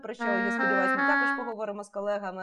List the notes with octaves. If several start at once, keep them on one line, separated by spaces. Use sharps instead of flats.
A#3
C4
C#4